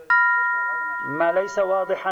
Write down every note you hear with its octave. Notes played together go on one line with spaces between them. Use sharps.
B5 F6 A#6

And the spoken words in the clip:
ما ليس واضحا